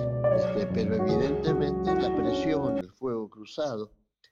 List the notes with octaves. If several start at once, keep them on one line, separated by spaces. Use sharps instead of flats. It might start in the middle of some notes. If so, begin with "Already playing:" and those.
Already playing: C#2 B2 D5
D5
F#3 C#5
F#2
F#4
C#2 G#4
C#2 F#4
E3 F#4
D4
E3 C#4
C#4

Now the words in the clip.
este, pero evidentemente la presión, el fuego cruzado